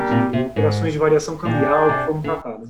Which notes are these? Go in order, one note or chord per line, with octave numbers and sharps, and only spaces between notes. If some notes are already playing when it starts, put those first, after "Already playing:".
Already playing: G3 D4 G4 A#4
A#2
C3
G#2
A#2 D4 G#4 D5 G5
C3
D3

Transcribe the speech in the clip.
de operações de variação cambial que foram tratadas.